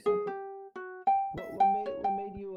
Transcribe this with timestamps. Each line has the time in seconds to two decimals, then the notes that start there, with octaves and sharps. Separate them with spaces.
0.06 G#4
0.27 G4
0.76 F#4
1.07 G5
1.37 E5
1.60 G5
1.86 C#5
2.04 G5